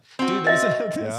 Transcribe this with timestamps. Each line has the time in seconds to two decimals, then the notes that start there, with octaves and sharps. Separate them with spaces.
0.19 C4 F#4
0.47 D#5 E5